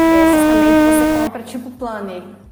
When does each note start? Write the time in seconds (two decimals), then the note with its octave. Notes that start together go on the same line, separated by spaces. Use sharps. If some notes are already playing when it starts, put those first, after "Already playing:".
Already playing: E4
0.34 D#4